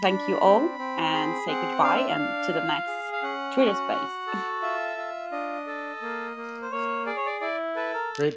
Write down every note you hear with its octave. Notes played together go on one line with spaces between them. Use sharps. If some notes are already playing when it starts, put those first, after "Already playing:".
Already playing: B5
D4
C4
C4
G#4 B5
C4 F#5
D4 F5
E5
F5
D4
F4
G#4
F5
C#4 F#5
F#4
F#4
A4
F4 E5
F4
D4 D#5
A4
A#3
A#3
C5
A#3 C#5
G#4 D5
C#5
D5
E4 D5
A4 B4
A#4